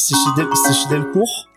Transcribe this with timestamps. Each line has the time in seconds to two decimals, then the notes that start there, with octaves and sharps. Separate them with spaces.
0.13 C#4 A#5 C#6
0.26 C6 D#6
0.39 F4 G#4 C5
0.51 A#5 C#6
0.64 C#4 C#5 F5
0.90 F4 G#4 C5